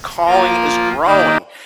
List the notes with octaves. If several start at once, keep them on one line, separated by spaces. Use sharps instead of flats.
F3 A#3 F4 A#4
D#3 A#3 D#4 G4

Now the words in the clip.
calling is growing,